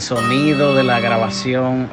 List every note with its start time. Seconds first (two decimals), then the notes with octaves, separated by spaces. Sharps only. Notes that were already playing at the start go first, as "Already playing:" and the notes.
0.16 G3 D#5 C#6 E6